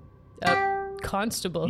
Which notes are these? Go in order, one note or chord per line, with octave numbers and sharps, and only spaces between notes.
G4